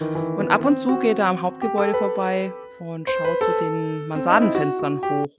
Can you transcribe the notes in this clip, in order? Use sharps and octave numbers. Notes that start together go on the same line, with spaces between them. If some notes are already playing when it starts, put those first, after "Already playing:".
Already playing: D#3 E3
E3
B3
B3
C4
F#4
G4
A4
B4
C5
B4
A4
C4
D#4
E4
F#4
F#4
G4